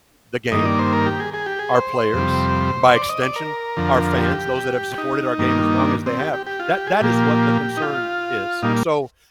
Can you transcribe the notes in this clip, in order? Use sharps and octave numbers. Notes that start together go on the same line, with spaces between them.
G2 D#3 A#3 D#5
D5
C5
A#4
G4
G#4
G#4
G4
G#4
C5
F2 C3 G3
D5
D#5
D5
A#4
F2 D3 F3
G4
D#4
G2 D#3 A#3
D4
C4
G4
G4
G4
F4
G4
G#4
A#2 F3 A#3 G4
D#4
F4
A#2 G3 A#3 D#4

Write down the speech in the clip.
the game, our players, and by extension, our fans, those that have supported our game as long as they have. That that is what the concern is, and so